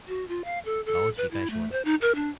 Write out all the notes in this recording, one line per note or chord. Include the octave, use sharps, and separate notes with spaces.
F#4
F4
F5
A4
A4
B4
E4
A3
C5
D#4
A#4
D4